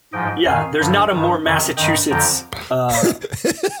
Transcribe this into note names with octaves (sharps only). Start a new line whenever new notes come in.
G#2 F3 D#5 G5
F2 D#3 F5 G#5
G2 D3 F3
G2 D#3
F2 C3 D#3
G2 D#3 D#5 G5
F2 D3 F3 G5 A#5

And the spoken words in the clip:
Yeah, there's not a more Massachusetts uh,